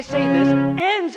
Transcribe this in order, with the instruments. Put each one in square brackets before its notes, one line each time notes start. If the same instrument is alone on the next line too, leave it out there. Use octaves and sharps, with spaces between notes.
[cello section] C#3 F3 [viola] C#4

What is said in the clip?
say this, ends